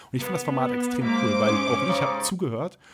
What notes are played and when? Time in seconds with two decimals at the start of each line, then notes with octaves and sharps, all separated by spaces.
0.20 B3
1.01 G#2 G#3 A#3 C5 E5 B5 D6
1.44 G#3 C#4 G4 C6
1.88 C#3 D#4 D5